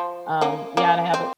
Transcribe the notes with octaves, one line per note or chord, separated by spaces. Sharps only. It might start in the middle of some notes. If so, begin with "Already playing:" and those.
Already playing: F3
A#3 C#4
A#3 C#4
C4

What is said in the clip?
Um, yeah, and I have it.